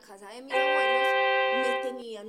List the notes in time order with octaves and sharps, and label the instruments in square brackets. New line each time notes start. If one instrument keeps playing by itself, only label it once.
[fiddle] G4 C5